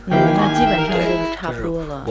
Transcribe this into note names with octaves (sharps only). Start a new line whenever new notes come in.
D#3 A#3 E4 G4 G5
G#5
G#5
G5
E5
A#4
G#4
G#3 E4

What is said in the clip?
嗯，那啊基本上就是差不多了就是。